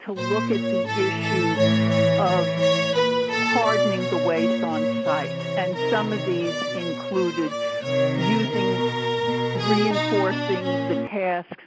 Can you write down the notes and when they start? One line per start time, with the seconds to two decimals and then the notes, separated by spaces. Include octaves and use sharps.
0.17 A#2 C5
0.51 C#5
0.86 A2 E3 A4
1.21 A4
1.56 A2 E3 C#5
1.90 C#5
2.26 A2 E3 C#5
2.60 C#5
2.95 A#2 B4
3.30 A4
3.64 B2 D5
3.99 C#5
4.35 A#2 C#5
4.70 C#5
5.04 C3 E3 C#5
5.39 C#5
5.74 C3 D#3 A#4
6.10 C#5
6.43 B2 D5
6.79 C#5
7.14 A#2 C5
7.49 D5
7.83 C3 D#3 C#5
8.18 A#4
8.52 B2 A#4
9.22 B2
9.58 G#4
9.92 B2 D#4
10.28 D4
10.62 A#2 C#4